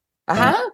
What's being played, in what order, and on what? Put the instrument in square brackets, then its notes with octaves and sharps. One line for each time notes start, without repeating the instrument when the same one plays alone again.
[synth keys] A2 F3 A3 E5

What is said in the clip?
Ajá,